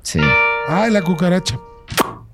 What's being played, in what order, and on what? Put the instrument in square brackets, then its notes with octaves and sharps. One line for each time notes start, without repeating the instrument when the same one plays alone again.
[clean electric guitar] A#4 D5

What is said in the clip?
Sí. Ay, la cucaracha.